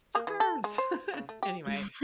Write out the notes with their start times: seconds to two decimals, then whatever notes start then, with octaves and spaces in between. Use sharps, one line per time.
0.15 A#3
0.27 E3
0.40 A4
0.64 G#3
0.78 C5
1.14 C#3
1.29 A3
1.43 G4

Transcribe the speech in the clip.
fuckers. Anyway